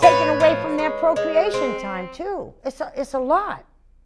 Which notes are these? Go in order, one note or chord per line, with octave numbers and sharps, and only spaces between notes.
A2 B4 C#5
F3
G#3
G#3
C4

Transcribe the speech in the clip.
taking away from their procreation time too. It's a, it's a lot.